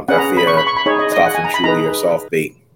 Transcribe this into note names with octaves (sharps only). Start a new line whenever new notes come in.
C#4 G#4 B4 F#5
A#5
B5
C#6
B5
C#6
B5
D#4 G#4 C#5
D#5
D#5
F#5
G#5
A#5
B5
D#4 G#4 B4 A#5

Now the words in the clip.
I'm definitely a soft and chewy or soft baked.